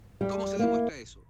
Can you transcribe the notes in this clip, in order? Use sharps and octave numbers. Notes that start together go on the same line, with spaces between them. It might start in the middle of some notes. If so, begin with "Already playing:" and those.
G3
A#3 E4